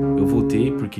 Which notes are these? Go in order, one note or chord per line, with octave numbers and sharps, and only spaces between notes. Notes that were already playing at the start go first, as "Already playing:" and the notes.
Already playing: C#3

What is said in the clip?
Eu votei porque,